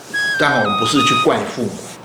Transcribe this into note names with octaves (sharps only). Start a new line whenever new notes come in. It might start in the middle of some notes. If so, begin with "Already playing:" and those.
G#6
G6
D#6
D#6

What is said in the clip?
当然我们不是去怪父母，